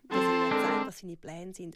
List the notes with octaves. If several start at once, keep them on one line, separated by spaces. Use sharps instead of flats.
C4 A4 A5 C6
D3 G#3 D4 A#4